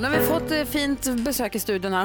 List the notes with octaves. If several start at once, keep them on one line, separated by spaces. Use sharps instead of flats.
C#3 G#3 B3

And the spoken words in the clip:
Nu har vi fått eh, fint besök i studion här.